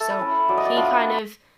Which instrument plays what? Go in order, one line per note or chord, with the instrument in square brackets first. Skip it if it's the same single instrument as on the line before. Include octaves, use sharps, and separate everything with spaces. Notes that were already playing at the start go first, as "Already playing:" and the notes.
Already playing: [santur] A3 A4
B4
C#4 E4
F#3 D5
D#5
D5
B3 D4 F4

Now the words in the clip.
So he kind of